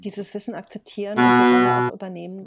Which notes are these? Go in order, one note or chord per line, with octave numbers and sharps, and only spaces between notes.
B2